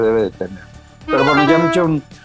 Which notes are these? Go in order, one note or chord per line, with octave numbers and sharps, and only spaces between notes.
D#4
B4
F5
G4
E4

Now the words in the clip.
debe de tener. Pero bueno, ya me eché un,